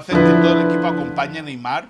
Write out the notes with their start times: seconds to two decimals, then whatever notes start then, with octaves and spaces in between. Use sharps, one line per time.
0.11 D3 F3 E4 B4